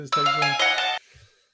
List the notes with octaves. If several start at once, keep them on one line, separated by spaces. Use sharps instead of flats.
E6
F5
G#5
D#5 F#5
A5